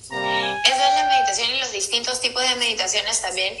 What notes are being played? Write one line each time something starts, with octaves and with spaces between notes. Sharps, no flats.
C3 G3 A#3 A#5
G#5
G5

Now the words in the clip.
Eso es la meditación y los distintos tipos de meditaciones también.